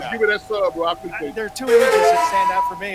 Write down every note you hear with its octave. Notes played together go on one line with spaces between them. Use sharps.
A#4
C5
A4
F5
B5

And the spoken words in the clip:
that. Give me that sub, bro. I appreciate I, There are two images that stand out for me.